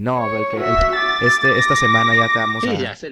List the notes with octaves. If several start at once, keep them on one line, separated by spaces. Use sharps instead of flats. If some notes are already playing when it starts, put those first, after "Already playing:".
C#5 C#6
F#4 E5
D6 A6
D6 A#6